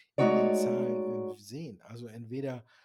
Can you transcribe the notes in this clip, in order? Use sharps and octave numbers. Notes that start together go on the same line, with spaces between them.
G#3 A3 D#4 F#4 C#5 D5